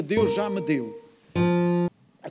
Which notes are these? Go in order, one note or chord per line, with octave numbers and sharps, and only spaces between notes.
A#4
F3